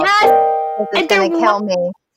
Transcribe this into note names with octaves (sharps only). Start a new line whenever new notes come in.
A#4 C5 D5 D#5 G5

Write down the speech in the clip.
Yes. This is and gonna kill me.